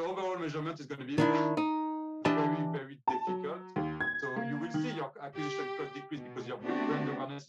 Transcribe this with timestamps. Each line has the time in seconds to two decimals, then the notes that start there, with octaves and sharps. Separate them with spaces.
1.18 D#3 D4 E4
1.57 D#4
2.25 E3 D4 G4 D#5 A5
3.08 A5
3.27 F#3
3.76 D#2
4.01 G#6
4.36 A#3
4.74 D#3
5.33 G4
6.15 B2
6.62 A3 B3 C4 D4 F#4 G4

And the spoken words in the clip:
overall measurement is going to be very very difficult so you will see your acquisition cost decrease because your brand awareness